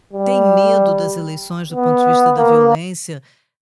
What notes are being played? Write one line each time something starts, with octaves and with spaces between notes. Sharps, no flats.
G3
B3
A#3